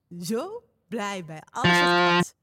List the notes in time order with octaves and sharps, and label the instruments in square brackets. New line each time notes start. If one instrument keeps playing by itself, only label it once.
[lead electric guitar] F3